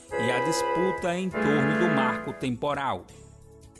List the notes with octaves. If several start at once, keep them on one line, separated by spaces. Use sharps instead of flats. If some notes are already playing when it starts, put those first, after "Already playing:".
C#2 G#4 B4 C5 B5
D3 E3 G3 A3 F4 G#4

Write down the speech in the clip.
e a disputa em torno do marco temporal.